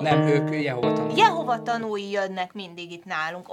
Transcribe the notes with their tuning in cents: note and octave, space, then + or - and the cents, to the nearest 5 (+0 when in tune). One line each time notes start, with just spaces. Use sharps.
D#3 -15 D5 -15
D#3 +0 A3 +0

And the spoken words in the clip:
nem, ők Jehova tanulók. Jehova tanúi jönnek mindig itt nálunk.